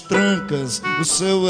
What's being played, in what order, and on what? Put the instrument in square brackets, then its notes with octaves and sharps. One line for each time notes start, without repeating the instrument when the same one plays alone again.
[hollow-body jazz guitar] B4
[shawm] F#4